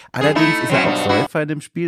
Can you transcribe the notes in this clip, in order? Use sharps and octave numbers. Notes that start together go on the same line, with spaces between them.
F#2 G#4
A3 D#4 E4
F#3 C4 C#4
G2 B2 F#3
G2 E4 F#4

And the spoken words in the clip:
Allerdings ist er auch Säufer in dem Spiel.